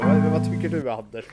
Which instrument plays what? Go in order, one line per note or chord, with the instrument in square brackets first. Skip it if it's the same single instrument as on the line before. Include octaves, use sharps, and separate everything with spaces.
[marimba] A2 E3 G3 B3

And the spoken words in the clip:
Vad, vad tycker du Anders?